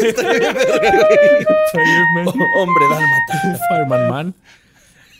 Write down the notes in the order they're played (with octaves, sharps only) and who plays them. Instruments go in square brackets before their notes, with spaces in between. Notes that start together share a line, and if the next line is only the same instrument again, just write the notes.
[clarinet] A#4
C5
D#5
G5
D#5
D5
D#5
A#5
A#5
C6
A#5
G5
F5
D#5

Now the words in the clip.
Güey. Fireman. Hombre dálmata. Fireman Man.